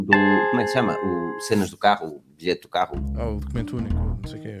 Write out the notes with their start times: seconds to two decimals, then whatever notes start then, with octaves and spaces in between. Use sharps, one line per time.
0.13 G#4 C5 A5
2.93 C#2 D3
3.55 F#3 D4
3.77 F2 A#3
3.90 D#1
4.23 D#3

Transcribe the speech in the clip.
do. Como é que se chama? O cenas do carro, o bilhete do carro, Ah, o documento único, não sei o quê.